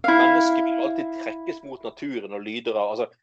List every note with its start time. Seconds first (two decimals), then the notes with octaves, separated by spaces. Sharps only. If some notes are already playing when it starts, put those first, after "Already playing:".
0.04 E4 F5